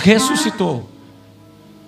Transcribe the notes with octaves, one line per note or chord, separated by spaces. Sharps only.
C4
D4
D#4